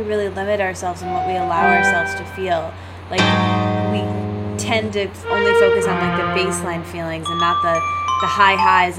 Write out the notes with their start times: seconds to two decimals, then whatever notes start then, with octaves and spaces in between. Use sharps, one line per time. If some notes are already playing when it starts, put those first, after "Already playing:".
1.04 F#5
1.57 G3 B4 G5
3.18 G#2 F#3 G#3 D#4 G5 A5
5.28 A#4
5.85 F3
7.26 D6
7.40 D6
7.75 D7
8.08 C6
8.20 E6
8.59 A5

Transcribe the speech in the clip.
really limit ourselves in what we allow ourselves to feel. Like we tend to only focus on like the baseline feelings and not the the high highs